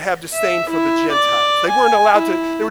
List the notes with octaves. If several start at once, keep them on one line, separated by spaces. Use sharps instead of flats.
E5
E4
D5
G#5
E4